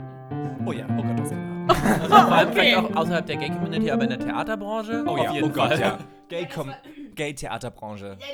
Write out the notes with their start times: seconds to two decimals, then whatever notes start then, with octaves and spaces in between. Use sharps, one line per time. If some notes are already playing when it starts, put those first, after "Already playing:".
Already playing: C3
0.31 D3
0.44 C3
0.59 A#2
0.74 C3
0.88 A#2
1.02 A#2
1.17 D3
1.31 F3
1.73 D3
1.83 D#3
1.93 F3
2.03 G3
2.10 C4
2.17 A#3
2.32 C4
2.47 A#3
2.61 A#3
2.76 A3
2.90 G3
3.05 F3
3.33 D#3
3.48 F3
3.62 G3
3.76 A3
3.91 A#3
4.05 C4
4.20 D4
4.92 D4
5.06 F4
5.20 F4
5.39 D#4
5.50 D4
5.64 F4
5.78 G4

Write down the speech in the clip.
Oh ja, oh Gott, du hast keine Ahnung. Also vor allem vielleicht auch außerhalb der Gay-Community, aber in der Theaterbranche Oh auf ja, jeden oh Gott, Fall. ja. Gay-Com- Gay-Theaterbranche.